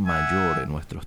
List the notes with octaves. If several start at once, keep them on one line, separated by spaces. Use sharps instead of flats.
E5 F#5 G#5